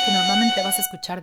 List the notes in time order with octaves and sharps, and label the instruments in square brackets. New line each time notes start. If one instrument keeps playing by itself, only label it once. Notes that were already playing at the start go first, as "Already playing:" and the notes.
Already playing: [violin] F#5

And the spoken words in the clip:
que normalmente vas a escuchar